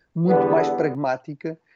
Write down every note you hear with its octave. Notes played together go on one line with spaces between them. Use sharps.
E2 D3 G3 B3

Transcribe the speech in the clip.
muito mais pragmática,